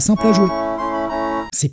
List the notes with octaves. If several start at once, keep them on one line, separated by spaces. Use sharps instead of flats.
A3 C#4 E4 C#6
A3 C#4 E4
A3 C#4 E4 C6
B5
A3 C#4 E4 A#5